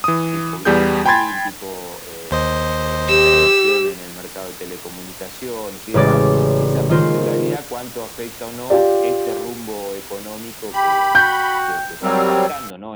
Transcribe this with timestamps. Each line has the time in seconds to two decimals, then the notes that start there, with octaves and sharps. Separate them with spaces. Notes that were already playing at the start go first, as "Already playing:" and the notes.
0.04 E3 D#6
0.65 E2 G3 B3 G#4 G6
1.06 G5 G#5 B5 C6 G#6 A6
2.31 D#2 C5 D#5
3.09 G4 E6
5.94 A1 C#3 G#3 D5 A6
6.89 D#3 G#3 F4 C5
8.70 F4 G4 D5
10.74 G4 G5 B5
11.15 F#4 G6
12.02 F#3 G3 C4 A#4 E6